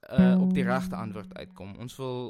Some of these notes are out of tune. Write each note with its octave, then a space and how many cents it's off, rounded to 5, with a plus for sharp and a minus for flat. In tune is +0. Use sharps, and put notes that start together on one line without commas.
F#3 +0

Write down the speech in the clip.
uh op die regte antwoord uitkom. Ons wil